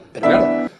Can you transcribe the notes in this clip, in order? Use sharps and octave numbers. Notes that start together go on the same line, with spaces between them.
E3 B3 D4 E5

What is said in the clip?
Pero claro,